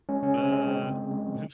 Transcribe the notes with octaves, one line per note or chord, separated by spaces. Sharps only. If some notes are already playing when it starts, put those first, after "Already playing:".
G#3 C#4
C#3 C#4
C#3 C#4
G#3 C#4
G#3 C4
C#3
C#3
G#3
F3